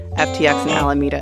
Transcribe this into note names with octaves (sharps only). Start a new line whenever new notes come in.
C4
B3 C#4
G2 D#3 A4 C#5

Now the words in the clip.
FTX and Alameda.